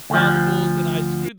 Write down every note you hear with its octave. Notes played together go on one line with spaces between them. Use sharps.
D2 F3